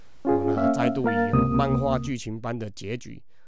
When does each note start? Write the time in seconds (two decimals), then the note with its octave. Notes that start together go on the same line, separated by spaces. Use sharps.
0.25 C#4 F4 G#4
0.57 A#3 C#4 E5 F5
1.04 A#3 A#4 F5 A6
1.33 C#2 C3 A#3 D#6